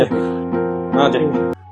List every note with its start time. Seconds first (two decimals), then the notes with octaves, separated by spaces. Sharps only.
0.10 F3 C4 A#4
0.52 F3 C4 A#4
0.92 F3 C4 A#4
1.33 F3 C4 A#4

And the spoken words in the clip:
دحمي. ها دحمي.